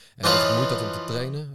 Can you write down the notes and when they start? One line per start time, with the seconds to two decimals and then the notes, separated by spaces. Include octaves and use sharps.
0.24 E3 F3 D#4 F4 B4 C#5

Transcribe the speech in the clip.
eh, dat ik moeite had om te trainen.